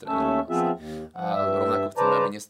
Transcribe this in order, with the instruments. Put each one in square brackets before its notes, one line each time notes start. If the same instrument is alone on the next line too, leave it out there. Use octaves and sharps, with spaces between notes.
[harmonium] D#2 A3 C#4 E5 A5
F3 B3 C4 F4 G#4 E5
D#2
F3 F#5
G2 E5
C#3 B4 C5 D5 A5 A#5